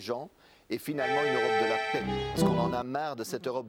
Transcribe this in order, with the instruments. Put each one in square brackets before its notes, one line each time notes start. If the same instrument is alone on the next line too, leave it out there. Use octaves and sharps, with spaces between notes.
[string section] A4 E5 G5
C2 G2 G#4
[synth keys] E3 G3 [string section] B4